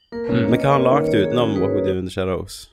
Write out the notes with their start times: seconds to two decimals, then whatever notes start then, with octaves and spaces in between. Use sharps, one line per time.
0.12 A#3 A#4
0.24 B4
0.29 C#4
0.36 C#5
0.44 A#3 D#5
0.60 C#4 C#5
0.72 B4
0.76 A#3
0.84 D#5
0.92 D#3 C#5
1.08 A#3 C#5
1.20 G#4
1.24 D#3
1.32 F#4
1.40 C#4 G#4
1.55 G#4 B4
1.71 D#3